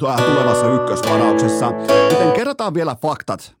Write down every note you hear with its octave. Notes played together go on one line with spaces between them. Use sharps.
B2 D4
A2 E3
A2 E3 C#4
B3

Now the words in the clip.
tulevassa ykkösvarauksessa. Joten kerrotaan vielä faktat.